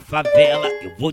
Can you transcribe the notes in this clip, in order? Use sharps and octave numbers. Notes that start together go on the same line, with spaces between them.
D5
B4
A#4
C5
G#4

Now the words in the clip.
favela eu vou